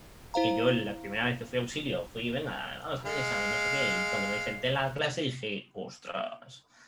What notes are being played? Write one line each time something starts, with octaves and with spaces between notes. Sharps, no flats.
E4 C5 F5 A#5
G#3 F5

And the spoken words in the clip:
Que yo la primera vez que fui a auxilio fui, venga, vamos a hacer el examen, no sé qué, y cuando me senté en la clase dije, ostras,